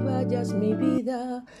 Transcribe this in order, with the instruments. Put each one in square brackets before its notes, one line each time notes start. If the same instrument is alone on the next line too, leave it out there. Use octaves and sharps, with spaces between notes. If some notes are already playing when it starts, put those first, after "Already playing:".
Already playing: [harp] A2 F#3 A3 D4
D4
E4
D#4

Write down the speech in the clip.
vayas mi vida.